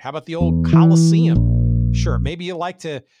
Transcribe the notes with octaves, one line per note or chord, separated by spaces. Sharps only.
E2
E3
A#1